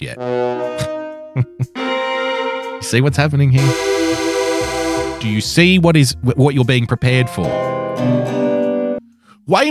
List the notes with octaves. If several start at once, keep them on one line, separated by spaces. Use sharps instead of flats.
B2
D#4
C4 A#4
E4 G4 B4 C7
F3
C3 E3 G#3 C4
G2 B2 D3 G3
G3 A#3 B3 D4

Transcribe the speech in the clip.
yet. you see what's happening here? Do you see what is what you're being prepared for? Way